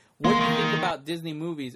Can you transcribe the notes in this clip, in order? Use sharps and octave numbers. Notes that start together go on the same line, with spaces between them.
E3 G#3 A#3
D#3